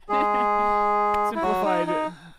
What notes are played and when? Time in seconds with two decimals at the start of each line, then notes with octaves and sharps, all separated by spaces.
0.09 G#3 G#4
1.35 E4
1.42 F#3 F#4
1.65 D#4
1.87 D#4